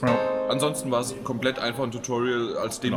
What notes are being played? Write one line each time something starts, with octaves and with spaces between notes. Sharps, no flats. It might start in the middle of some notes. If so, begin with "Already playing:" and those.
G#3 C4 D#4 A4 C5 C#5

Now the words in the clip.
Ja. Ansonsten war es komplett einfach ein Tutorial als genau.